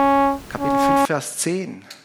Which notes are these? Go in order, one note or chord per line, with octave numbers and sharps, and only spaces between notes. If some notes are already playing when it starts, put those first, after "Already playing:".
Already playing: C#4
C#4